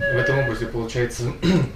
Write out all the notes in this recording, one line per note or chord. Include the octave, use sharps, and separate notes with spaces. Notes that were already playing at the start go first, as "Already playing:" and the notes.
Already playing: C#5